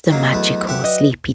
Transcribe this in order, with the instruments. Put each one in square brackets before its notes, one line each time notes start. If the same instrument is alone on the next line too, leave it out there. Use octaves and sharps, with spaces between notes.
[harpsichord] F#3 A#3 [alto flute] D#5
[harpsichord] E2 A3 B4 [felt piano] F#3 F#4
[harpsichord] G4 E5 F#5
[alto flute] B4 [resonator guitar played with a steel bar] D#5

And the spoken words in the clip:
the magical sleepy